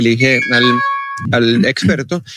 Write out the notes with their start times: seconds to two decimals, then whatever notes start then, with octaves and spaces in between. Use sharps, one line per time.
0.20 C#7
0.31 D7
0.42 G#6
0.52 G#6
0.63 C#6